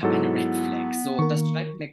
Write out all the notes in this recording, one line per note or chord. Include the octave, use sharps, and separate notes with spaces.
G#2 F#3 B3 E4 A4
D#3 A#3 A#4 C#6